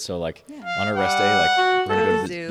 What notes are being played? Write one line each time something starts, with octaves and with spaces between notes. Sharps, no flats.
F5
G3 F#5
F#4
A4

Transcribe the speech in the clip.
So like yeah. on our rest day, like we're going to go, to the, zoo.